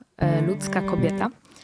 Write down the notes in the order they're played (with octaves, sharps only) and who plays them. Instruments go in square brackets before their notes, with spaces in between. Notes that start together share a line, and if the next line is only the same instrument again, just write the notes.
[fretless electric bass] D3 [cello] A3
[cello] G3
[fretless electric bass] B2